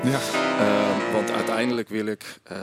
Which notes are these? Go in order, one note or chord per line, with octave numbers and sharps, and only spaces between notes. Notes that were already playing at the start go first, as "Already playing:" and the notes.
Already playing: A2 E3 G3
C3 E3 G3 D#4 F4
D4 E4
A#2 F3
C#4 D#4